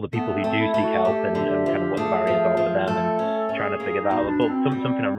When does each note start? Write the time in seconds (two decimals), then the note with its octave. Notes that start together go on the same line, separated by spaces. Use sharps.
0.13 A3 B3
0.36 C4
0.44 A3
0.60 E4
0.74 A3
0.83 F#4
1.05 A3 G4
1.35 D3
1.66 F3
1.97 A3 G#4
2.27 F3
2.57 F3
2.88 A3 A4
3.19 C#4
3.35 A4
3.49 C#4
3.57 G#4
3.80 A#3 G#4
4.02 D#4
4.11 B2
4.25 D4
4.41 B2
4.49 C4
4.71 G3 C4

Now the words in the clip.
the people who do seek help and, and kind of what the barriers are for them and trying to figure that out. But some, something I'm